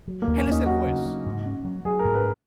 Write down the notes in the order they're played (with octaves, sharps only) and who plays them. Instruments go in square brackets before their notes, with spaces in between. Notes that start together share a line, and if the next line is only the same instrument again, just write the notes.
[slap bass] F#3
[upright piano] A#3
[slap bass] D#2
[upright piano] C#4
[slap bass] D#2 [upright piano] D#4
[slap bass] F#3 [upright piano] F#4
[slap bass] C#3
F#3
G#2
C#4
F#3
[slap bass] F#3 [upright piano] G#4
[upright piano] A#4
[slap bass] G#2
[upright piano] B4